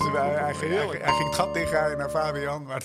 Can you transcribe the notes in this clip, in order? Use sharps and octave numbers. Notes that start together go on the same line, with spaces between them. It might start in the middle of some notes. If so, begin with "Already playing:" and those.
F#2 G#3 C6
D2 D5 A#5 C6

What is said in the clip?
ze, hij, hij, ging, hij, ging het gat dichtrijden naar Fabian, maar